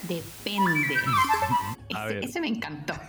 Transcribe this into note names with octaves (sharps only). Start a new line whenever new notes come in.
B5
A6
D7
B6
G6
E6
D6
C6
A5
A5
B5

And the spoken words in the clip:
Depende. ese, ese, me encantó.